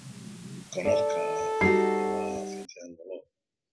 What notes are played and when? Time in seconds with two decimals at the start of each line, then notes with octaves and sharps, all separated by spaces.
0.85 A4 D5
1.61 G3 D#4 F#4 C7